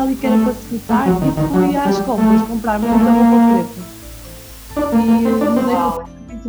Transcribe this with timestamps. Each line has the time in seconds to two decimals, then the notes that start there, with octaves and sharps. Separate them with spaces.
0.24 A3
0.89 A3
1.06 F#3
1.21 D#3
1.37 D#3
1.54 F#3
1.85 G3
2.18 A3
2.83 A#3
2.92 A3
3.00 A#3
4.76 D4
4.92 A#3
5.08 A#3
5.25 C4
5.41 D4
5.56 C4
5.73 C4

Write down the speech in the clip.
ali que era para se notar e fui às compras comprar muita roupa preta e uh, mudei completamente